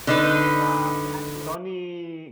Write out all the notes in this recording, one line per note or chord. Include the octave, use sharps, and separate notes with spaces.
D3 D#4 B4